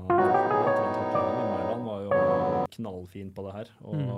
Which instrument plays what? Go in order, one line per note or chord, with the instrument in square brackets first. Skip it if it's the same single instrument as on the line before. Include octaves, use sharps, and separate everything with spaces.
[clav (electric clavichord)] F4
[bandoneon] A2 F#3 B3 D#4 [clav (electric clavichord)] F#4
[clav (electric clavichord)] G4
G#4
C#5
D5
[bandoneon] F2 D3 F#3 B3 [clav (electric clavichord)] C#5